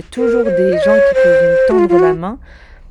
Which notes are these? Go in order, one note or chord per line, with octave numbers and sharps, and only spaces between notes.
A#4
C#5
C5
D#5
C#5
C5
F#4
F4
F4
F#4